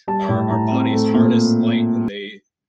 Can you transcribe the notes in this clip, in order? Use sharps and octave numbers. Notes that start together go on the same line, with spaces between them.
G3 A5
A2
A2 A#5
C4
A3
A#2